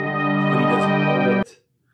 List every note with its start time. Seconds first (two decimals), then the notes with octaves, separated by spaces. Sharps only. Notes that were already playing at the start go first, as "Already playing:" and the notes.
Already playing: D3 G3 D#5
0.44 D3 G3 D#5
0.76 G5
1.08 B2 G3